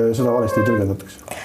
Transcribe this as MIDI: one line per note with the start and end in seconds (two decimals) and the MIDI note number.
0.19 0.69 73
0.50 0.77 72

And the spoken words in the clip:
seda valesti ei tõlgendataks